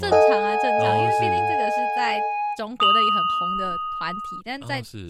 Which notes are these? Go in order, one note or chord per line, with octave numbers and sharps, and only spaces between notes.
A4 D#5 F#5 G#5
D#6 F7 F#7